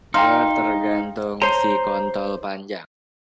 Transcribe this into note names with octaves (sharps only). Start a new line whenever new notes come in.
D#4 F5 G5 A#5 C6
C5 C#5 A5 A#5 C6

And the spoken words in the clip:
Gue tergantung si kontol panjang.